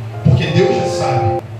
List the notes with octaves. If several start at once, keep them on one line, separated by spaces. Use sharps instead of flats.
G#3 F5
F3
C4 C#5
F3
G#3 F4 G4
G4
F3 G#4
C4 G5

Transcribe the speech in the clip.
Porque Deus já sabe.